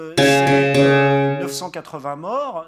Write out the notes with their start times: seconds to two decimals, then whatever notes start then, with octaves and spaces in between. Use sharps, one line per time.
0.17 C#3 F5 G#5
0.47 C#3
0.74 C#3